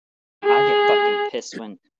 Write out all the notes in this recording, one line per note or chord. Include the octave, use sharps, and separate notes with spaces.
G#4